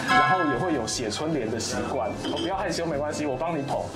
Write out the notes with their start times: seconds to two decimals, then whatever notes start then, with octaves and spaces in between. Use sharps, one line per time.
0.08 F#5 C6 E6 G#6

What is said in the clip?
然后也会有写春联的习惯。哦，不要害羞，没关系，我帮你捧。